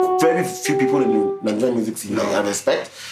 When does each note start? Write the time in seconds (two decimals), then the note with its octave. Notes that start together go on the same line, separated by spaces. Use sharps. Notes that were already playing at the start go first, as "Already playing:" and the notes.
Already playing: F#4
0.66 G4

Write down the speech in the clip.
very few people in the Nigerian music scene I respect